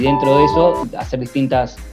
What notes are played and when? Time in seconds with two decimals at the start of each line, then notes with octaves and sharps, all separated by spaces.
0.06 G3 A5
0.24 B5
0.29 G3
0.42 A5
0.53 E4
0.59 D5